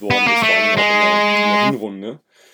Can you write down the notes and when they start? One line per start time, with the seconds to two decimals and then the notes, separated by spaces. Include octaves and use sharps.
0.11 B3
0.26 A#3
0.43 A3
0.77 G#3